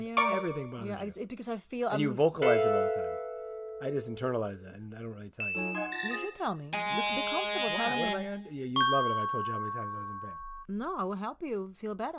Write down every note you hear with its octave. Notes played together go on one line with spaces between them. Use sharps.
A#4 D5 C#6 D6
A4 B4 E5 F5
E7
F#3 D#4 F4 A4 C#5 G#5
D#5 F#5 G#5 C6
F4 A5 A6 A#6
C4 F4 G#4 C6 D#6
D#5 G#5
C#6 G6